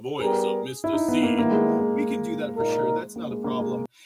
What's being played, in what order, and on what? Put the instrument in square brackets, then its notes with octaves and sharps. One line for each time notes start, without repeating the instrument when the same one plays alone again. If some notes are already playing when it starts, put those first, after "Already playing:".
[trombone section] G3 B3 G4 A#4 [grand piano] G#4
[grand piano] E4
D#4
B3
A#3
[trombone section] D#3 G3 B3 E4 [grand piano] A#3
[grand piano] G#3
G#3
[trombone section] A#2 A#3 D#4 A#4
[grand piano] A#3
G#3
A#3
G#3